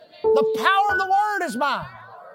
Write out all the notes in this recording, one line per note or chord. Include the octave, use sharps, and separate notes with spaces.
A4
F#6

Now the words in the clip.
The power of the Word is mine.